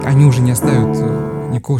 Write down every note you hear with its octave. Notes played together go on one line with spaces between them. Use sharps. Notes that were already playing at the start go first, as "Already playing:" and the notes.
Already playing: F1 F2 D3 G3
D2 D3 A3 E4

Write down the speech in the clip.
они уже не оставят э, никакого